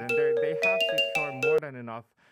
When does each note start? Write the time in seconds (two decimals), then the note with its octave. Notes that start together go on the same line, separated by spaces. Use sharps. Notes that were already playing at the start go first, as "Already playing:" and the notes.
Already playing: G5
0.09 A#4 E7
0.37 C#5
0.62 E5 D#7
0.81 F7
0.89 C#5
0.98 F7
1.15 G5 E7
1.43 A#4 E7